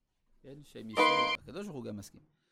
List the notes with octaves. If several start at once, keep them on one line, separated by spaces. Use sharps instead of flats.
A#3 D#4 B4 C6 D7